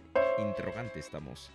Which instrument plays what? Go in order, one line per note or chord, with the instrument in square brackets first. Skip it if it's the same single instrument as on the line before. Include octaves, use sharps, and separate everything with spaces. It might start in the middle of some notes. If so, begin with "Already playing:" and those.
[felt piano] C5 C#5 E5